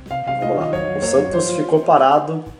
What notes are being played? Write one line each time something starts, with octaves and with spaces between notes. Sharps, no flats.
C3 F5
C3 F5
F4 D#5
D#3 D#5
F#3 C#5
F#3
A#3 C#5
F#3
F3 C5
F4